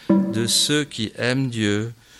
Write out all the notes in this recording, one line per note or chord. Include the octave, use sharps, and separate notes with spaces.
G3 E4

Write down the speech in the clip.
de ceux qui aiment Dieu,